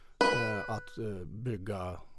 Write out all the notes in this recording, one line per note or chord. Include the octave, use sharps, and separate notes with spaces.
B4